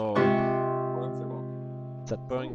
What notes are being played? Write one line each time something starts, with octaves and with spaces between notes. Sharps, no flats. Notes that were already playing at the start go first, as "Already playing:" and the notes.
C3 G#3 F4 C#6 F#6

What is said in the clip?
ouais, ouais. ouais, c'est bon. Ça te pogne,